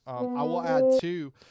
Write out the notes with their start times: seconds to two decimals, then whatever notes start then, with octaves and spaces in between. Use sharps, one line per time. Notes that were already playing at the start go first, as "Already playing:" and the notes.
0.19 B3
0.64 C4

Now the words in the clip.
Um, I will add too,